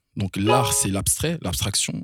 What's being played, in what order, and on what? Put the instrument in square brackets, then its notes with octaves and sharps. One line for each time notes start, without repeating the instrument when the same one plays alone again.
[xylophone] G#4 C#5 G#5 B5 D#6